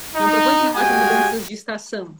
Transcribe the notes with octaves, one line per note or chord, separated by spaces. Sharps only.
D#4
G#3 F#4 G4 G5 G#5